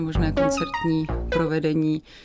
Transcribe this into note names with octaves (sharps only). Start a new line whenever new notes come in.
G1
C#4
D#6
A#5
A#1
B4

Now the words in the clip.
možné koncertní provedení,